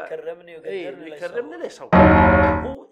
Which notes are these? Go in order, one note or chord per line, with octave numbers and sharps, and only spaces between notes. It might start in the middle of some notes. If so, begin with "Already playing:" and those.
F#1 D#2 F#3 D#5